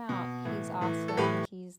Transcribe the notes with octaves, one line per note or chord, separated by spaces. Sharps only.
B2
A2 E3
A2 E3
A4
A2 E3 G4 B4